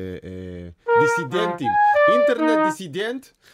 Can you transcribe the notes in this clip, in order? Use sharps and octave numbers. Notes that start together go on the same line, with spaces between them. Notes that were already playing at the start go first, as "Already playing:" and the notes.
A#4
F3
G#5
D5
D#4